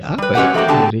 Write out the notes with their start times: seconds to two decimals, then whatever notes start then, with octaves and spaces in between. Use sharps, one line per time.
0.18 G3 B4
0.35 F#3 G#3 C#4 G4 B4 F#5
0.54 F3 A3 A#3 D#4 F#4 G4
0.68 D3 B3 G5 A5